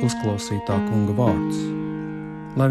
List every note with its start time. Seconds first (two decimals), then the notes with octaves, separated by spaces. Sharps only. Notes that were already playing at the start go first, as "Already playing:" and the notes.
Already playing: A#3
0.71 G#3
1.27 D#3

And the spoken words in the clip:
uzklausītā kunga vārdus lai